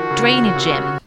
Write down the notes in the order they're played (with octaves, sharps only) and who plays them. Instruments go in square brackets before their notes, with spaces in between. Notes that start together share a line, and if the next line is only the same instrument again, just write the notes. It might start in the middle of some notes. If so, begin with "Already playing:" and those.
Already playing: [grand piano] D#3 F3 [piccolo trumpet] F#4
[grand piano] C#3
D#3
C#3
C3
C#3